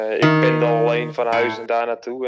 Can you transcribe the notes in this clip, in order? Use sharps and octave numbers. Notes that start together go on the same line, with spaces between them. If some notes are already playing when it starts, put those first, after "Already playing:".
D#3
A2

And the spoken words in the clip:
ik pendel alleen van huis en daar naartoe.